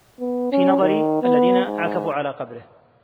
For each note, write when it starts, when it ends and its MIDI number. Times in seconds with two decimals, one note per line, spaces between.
0.20 0.50 59
0.52 0.77 61
0.82 1.20 51
1.23 1.60 59
1.67 2.09 44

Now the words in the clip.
في نظر الذين عكفوا على قبره.